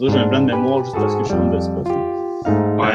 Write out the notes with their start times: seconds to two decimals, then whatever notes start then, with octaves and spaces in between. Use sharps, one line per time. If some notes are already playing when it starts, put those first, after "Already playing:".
0.08 G#2 D4
0.52 G4 B4 G#5
0.93 G#2 F#4 G#4 A4 A5
1.30 F2 G3
1.86 F4 G4
2.45 G#2 A3 D#4 F5